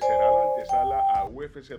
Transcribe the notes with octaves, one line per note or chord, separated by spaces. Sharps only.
C5 D5 G#5
G5